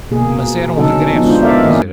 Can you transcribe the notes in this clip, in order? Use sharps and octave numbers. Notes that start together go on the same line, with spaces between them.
B2 A#3 G#4
D3 F#3 C#4 D#4 A4
F3 B3 D#4
G#3 D4 D#4 F4 C5
B3 A4 A#4 D5 E5 F5
D#3 A#3 C#4 D5 D#5